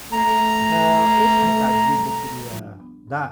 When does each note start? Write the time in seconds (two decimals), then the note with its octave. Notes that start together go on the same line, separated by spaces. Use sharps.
0.12 A3 A#5